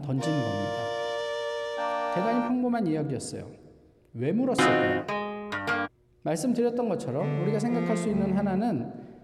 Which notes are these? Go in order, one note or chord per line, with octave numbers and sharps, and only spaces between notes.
F4 A#4 D5
A#3 D4 G5
B2 E3 C4 D#4 F4 F#4
G#3
G2
G2 A#3
D3
F3
D2